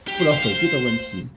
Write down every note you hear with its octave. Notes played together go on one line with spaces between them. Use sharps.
G4
C5
F5
C5